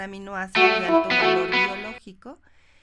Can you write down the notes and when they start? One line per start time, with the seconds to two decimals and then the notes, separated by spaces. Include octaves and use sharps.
0.56 A3 F#4
0.89 E4
1.11 B3
1.21 A3 F#4
1.53 B3